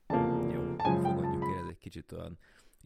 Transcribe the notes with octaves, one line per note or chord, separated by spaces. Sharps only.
F1 E2 C#3 F3 A#3 A5
A5
F#2 C#3 F3 G#3 G#5
G5
A5
B5